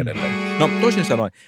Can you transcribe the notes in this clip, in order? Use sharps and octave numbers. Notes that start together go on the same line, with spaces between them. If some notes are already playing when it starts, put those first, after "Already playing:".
G3 A3 F#4 G#4